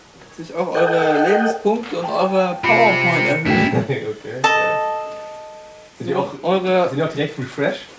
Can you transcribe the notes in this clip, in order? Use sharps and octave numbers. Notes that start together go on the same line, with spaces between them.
A4 D#5 F#5 G5
G5 A5
C3 C4 F4 B5 C#7
A1 F#2 A2 A3 C#4 E4 F#4 G5
A4 D#5 A5